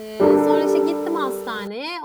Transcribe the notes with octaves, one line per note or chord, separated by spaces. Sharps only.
G3 D4 A4 A#4